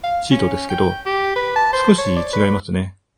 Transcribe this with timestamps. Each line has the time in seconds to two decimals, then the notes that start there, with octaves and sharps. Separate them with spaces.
0.04 F5
0.31 C#4
0.70 G5
1.06 G4
1.36 B4
1.56 A5
1.73 C5
1.98 C#5
2.16 D5
2.33 B4